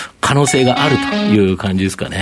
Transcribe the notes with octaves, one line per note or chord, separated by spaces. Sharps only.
F#5
C#4
G#3